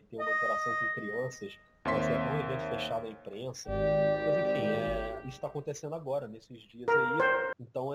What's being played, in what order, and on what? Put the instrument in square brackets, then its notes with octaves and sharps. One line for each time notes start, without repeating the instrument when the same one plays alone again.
[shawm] D#5
[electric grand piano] D#2 C4 C#5 E5 C6 B6
[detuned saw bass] G#1 [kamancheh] G4 [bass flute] D5
[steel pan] A#4
C5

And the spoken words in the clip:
ter uma interação com crianças. Vai ser até um evento fechado à imprensa. Mas enfim, é, isso está acontecendo agora, nesses dias aí. Então